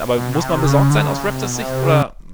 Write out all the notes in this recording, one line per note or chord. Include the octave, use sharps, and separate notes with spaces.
B2
C3
C#3
D3
C#3
C3
B2
C3
C#3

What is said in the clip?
Aber muss man besorgt sein aus Raptors Sicht oder